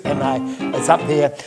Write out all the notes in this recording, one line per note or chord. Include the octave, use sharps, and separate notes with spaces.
F#2 A2 C3 E3 G3 A#5
C4 A#4
G3 C#4 E4 G5
B3 D4 F4 G#4 A#4 C6
B1 F3 A4 C5
F4